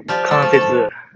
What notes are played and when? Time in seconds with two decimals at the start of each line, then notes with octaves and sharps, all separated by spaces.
0.08 F3 G3 G4
0.31 A3 A4
0.42 F3
0.53 A3 A4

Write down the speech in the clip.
関節。